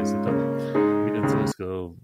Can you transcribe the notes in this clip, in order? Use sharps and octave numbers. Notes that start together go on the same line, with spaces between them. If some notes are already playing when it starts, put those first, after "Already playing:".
Already playing: G#2 G#3 C#4 F4
C#3 A#3 C#4
G#2 G#3 D#4 G#4
D#2 C#3 G#3